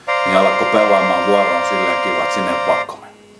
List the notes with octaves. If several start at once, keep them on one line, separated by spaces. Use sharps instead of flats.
C5 D5 F5 A#5